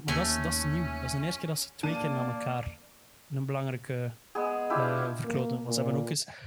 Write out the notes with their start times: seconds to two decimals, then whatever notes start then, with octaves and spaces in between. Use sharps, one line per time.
0.08 D#2 A3 C#4 G#5
1.83 A#3 D4 D5 A5 D#7
4.35 G#3 B3 G#4
4.70 D4 E4 F4 G4
5.24 A#3
5.68 A#2